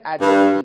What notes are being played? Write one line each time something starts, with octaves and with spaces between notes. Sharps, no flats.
G2